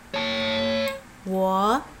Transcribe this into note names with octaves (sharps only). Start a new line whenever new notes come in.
C#5 A5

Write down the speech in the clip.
我